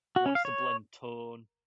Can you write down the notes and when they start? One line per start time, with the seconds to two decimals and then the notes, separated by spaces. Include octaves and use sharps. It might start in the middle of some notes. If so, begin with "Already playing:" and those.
0.16 F#4
0.26 C#4
0.35 F5
0.45 C#5